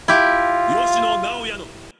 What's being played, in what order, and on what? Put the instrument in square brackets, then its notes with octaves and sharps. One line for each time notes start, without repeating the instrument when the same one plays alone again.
[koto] E4 G4 [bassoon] F4